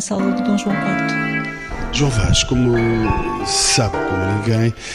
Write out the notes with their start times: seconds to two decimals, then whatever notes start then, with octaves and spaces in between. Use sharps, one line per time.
0.19 B3 D4 C#5 F5
0.70 D#3 A3 C#4 E4
1.71 D#1 A#3
2.10 E5 F6
2.73 D#1 G#6 C#7
3.03 A5 C#6 D#7 E7
3.40 G4
3.93 D3 E4 G4 A#4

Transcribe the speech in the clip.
sala do Dom João IV. João Vaz, como sabe como ninguém,